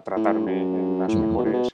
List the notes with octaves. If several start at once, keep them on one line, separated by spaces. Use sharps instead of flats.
A2
F#2
A2
B2
A2
B2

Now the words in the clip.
tratarme en las mejores